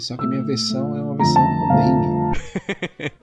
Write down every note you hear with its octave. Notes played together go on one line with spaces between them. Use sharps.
A#2 A3 E6
A#2 A3
F2 D3 F3 A3 A#5
A5
F2 D3 F3 A3 F5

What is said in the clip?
só que minha versão é uma versão com dengue.